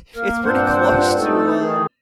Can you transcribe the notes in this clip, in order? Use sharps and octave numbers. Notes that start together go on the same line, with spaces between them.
A#3 A#4
G2 A#2 C4 D4 C5 F#5
A3 D#4 A4
D#3 E3 G#4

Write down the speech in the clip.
it's pretty close to uh